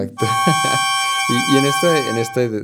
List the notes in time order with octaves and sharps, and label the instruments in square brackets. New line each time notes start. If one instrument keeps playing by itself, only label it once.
[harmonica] G5 C#6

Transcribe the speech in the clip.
Exacto. y, y en, esta, en esta